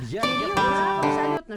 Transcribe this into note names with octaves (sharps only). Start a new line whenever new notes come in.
D5
G3
D3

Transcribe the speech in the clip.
я- я Кирилл против, прав да. абсолютно,